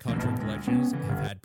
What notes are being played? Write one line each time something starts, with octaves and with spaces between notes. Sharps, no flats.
A1 B2 E3 A#3
G#2 B2 E3
D2 G#3
B3 C#4
C#3 E3
G1